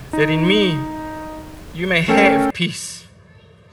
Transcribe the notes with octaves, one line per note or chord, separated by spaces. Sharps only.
D#4
A3 C#4 A4 A#4 G5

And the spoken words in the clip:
that in me you may have peace.